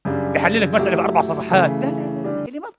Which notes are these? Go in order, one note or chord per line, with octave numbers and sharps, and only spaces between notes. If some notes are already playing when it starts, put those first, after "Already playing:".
F#2 C#3 G3 D4
F#3 A3 E4 G4
C#3 E3 A3
D3 G3 D4 G4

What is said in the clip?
بيحلل لك مسألة في أربع صفحات. لا لا لا, لا. كلمات